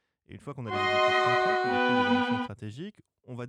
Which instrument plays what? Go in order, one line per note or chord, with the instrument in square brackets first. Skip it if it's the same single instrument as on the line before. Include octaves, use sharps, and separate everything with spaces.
[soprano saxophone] F#4 [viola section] D#5 C6
[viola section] B3 B4 G5